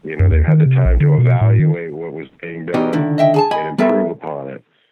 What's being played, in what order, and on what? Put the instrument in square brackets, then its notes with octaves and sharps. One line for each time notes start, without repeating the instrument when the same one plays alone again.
[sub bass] F#2
D#2
D#3
C3
A#1
D3
B2
A2
D#3
[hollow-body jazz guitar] B2 D#4 G4
[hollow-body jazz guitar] C#2 D3 D#3 [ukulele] E4
[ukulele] D#5 E5 G5
G#4 G#5 A5
[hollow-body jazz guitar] D#5 G#5 [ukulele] B5
[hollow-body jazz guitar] G3 B3 A4 [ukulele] A#4 E5